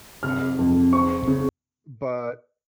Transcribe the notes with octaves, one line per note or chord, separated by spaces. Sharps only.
C3 F6
F2
C4 C#6
C#3